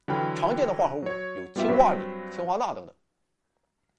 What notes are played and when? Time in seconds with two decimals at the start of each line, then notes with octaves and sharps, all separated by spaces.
0.08 D3 E3 F#3 G5 B5 F6
1.02 F#3 C#5
1.56 G3 B3 F4 G4 E5
1.68 G2 F#3 C4 B6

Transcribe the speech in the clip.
常见的化合物有氢化锂、氢化钠等等。